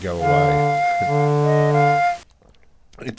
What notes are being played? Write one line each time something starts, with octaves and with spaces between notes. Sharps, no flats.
D3 F5
D3
D#5
F5